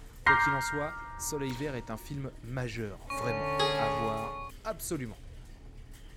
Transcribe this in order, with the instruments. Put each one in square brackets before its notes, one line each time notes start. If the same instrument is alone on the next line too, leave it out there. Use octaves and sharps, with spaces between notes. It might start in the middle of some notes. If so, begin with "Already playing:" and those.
[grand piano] A#5 D6 F6 G6 A#6 C7
[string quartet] D3 C#4 [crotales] C#6
[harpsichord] G#4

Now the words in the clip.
Quoi qu'il en soit, Soleil Vert est un film majeur, vraiment, à voir absolument.